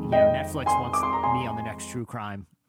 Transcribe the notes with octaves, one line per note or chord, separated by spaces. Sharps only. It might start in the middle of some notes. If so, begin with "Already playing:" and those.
Already playing: F2 D#3 G#3
D#5 G5
G#5 C6
D6
C6
A#5
G#5 C6